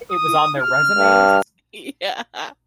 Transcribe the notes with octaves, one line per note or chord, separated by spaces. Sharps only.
D#6
F6
G2